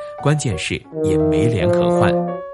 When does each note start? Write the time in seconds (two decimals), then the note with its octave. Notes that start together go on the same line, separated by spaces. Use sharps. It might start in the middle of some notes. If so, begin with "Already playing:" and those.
0.94 D#3
1.61 F3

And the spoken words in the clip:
关键是也没脸可换。